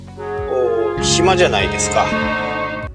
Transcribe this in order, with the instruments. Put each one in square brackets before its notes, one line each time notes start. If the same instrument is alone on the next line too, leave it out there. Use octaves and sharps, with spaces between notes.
[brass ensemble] F#2 F#3 [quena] G#4
[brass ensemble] F4
[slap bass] C#2 F#2 C#3
[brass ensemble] D3 [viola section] D#4 C5
[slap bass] A3 [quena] C#6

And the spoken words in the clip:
暇じゃないですか。